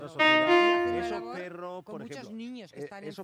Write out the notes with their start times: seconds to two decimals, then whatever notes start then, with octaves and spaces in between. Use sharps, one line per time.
0.19 D#4
0.48 F4